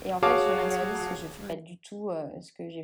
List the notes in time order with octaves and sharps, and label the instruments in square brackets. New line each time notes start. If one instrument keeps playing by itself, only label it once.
[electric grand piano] F#4 G#4 C#5 F5 A5 D6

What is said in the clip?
Et en fait, je réalise que je fais pas du tout euh, ce que j'ai